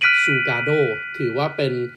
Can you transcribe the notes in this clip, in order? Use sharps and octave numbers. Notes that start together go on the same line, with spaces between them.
F6 F#6 B6 D7 D#7 F#7